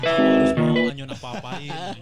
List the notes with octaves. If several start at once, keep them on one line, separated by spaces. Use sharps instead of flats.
B4 E5
G#1
A#2 D#3
B4